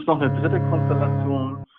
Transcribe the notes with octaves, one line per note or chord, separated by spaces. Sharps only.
G#2 C#3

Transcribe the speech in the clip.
es noch eine dritte Konstellation?